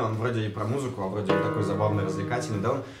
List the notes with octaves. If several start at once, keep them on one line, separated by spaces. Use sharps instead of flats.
D#3 E4 G#4 B4 D5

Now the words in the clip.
Он вроде и про музыку, а вроде и такой забавный, развлекательный. Да, он,